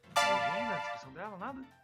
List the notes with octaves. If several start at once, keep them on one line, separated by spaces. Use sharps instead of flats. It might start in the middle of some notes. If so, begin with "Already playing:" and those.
D5 F5 A5 B5 D6